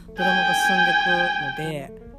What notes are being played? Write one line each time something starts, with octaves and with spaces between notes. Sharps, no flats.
G5 G#5